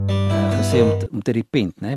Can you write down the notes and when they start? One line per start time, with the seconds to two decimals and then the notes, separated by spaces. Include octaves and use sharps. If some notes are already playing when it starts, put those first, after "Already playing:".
Already playing: G2
0.09 G3
0.30 E4
0.51 B3
0.72 D#3